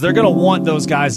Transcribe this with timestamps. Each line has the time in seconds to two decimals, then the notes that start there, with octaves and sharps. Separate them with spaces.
0.06 D3 C4 C#4 E4 F4
0.23 F#3 B3 C#4 F4 G4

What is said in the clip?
they're going to want those guys